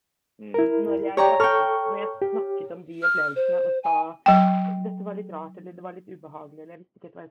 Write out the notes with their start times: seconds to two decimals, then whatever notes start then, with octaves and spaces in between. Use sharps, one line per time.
0.54 E4 A#4
1.17 G4 C#5 D5 G5 A#5 C#6
1.40 A4 G5 C#6 F6
2.22 G4
3.03 F6
3.36 C5
3.84 G#5
4.26 F#3 G5